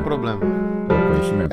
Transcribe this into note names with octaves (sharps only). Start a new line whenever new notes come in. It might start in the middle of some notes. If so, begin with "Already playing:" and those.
Already playing: G3 A3
F#3 G#3
F3 G3